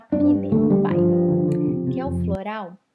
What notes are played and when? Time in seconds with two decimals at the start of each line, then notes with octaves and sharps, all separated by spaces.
0.12 G2 D4
0.32 G2
0.52 D3 A3
0.70 D3 G3
0.89 G2 F3
1.09 G2
1.29 D3
1.48 D3
1.68 C3
1.87 C3
2.06 F2